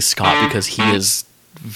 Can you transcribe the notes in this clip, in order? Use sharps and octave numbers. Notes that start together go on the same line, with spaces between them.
D3
A2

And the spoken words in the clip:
Scott because he is